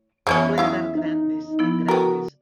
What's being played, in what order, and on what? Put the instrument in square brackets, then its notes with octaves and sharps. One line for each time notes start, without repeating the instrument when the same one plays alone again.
[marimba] F2 E3 B3 [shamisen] C#3 G#3 C#4 [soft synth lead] E5
[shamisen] C#3 E4 F5
[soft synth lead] D#4
[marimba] F3 B3 E4
[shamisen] B3 A#4 [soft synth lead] F#4 [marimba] A4 G5